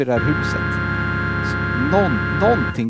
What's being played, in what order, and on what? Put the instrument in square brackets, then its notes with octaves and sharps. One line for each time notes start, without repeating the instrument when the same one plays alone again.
[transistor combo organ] D2 G#2 C#3 F3 F5